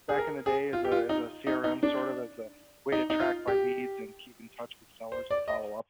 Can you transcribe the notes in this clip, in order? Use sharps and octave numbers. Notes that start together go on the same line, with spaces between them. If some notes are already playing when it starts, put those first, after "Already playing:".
G#4
A#4
G#4
F4
G4
F4
D#4
D#4
D#4
D4
D#4
D#4
F4
G4
C5
D5
D#5